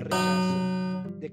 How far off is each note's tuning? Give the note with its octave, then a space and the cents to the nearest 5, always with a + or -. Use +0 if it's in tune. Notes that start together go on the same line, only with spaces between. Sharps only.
F#3 +0 D#4 -30